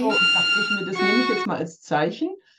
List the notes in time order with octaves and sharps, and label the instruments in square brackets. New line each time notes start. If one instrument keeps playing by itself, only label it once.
[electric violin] F6
F#4 C#6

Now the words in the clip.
so. Und dachte ich mir, das nehme ich jetzt mal als Zeichen